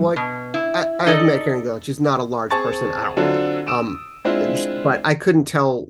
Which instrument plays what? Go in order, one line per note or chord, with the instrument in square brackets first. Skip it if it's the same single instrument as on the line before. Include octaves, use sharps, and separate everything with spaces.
[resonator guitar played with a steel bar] B2
E4
D#4 A4 D5 D#5
[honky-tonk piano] C4 G#4 A5 C#6 A6
D3 F#3 C4 D4 F4 A4
D#6 E6 D7 E7
G#3 C4 D4 E4 F4